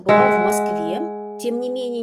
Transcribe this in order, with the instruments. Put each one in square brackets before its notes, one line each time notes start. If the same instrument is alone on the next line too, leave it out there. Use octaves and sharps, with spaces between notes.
[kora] G#3 E5 F#5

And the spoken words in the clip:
бывал в Москве, тем не менее,